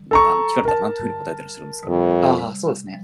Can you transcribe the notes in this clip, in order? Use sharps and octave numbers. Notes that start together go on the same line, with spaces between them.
A4 A#5 C#6
A#4 A5
F2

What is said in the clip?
あの聞かれたら何ていうふうに答えてらっしゃるんですか、ああ、そうですね。